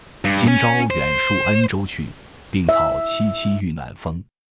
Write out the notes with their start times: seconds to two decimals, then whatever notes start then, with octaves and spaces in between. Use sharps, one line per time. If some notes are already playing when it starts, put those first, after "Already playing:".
0.25 G2
0.48 C#4
0.90 C5
2.69 E5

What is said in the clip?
今朝远戍恩州去，并草萋萋遇暖风。